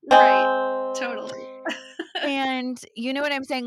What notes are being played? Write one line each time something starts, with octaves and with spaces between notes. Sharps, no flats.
G#3 C4